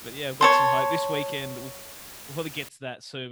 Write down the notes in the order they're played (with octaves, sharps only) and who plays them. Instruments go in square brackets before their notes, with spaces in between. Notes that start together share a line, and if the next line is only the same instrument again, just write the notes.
[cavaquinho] C#5 A5 C6